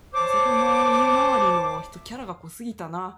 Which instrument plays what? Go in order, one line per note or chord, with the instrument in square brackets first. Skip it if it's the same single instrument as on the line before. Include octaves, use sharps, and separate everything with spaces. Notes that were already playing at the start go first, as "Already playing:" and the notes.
[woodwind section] C5 C#5 A5 D6